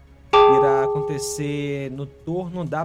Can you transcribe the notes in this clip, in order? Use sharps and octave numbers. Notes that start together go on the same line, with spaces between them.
G#4 G5 A5 D6